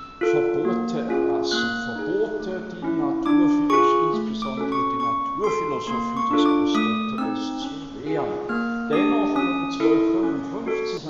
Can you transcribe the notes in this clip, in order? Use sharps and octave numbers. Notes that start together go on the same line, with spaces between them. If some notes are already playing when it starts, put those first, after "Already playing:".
Already playing: E6
F4 A4
A#3
C#4 F4 G#4
A#3 F#6
D#4 G#4
A3
C#4 E4
D4 D6
F4 G#4 C#6
A3
D6
C#4 F#4 A4
C#6
C#4 C#6
F#4 A4 C6
A#3 C6
C#6
D4 F4 A4
D6
A3 D#6
C4 D#4 E6
C#4
F4 G#4
A#3 F6
D4 G4 D#6
C#4 D#6
E4 A4
C#4
F#4 A4